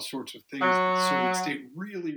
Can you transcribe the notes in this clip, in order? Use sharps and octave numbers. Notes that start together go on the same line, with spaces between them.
F#3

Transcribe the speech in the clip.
sorts of things that the Soviet state really,